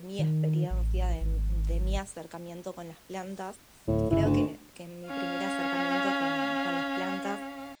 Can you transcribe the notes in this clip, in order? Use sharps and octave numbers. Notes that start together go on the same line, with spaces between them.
D#3
A1
G#1
D1 A2
G1 C#3 E3
D2
C#4 F5